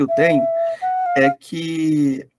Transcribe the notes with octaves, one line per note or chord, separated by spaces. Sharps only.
E5
F#5
F5
F5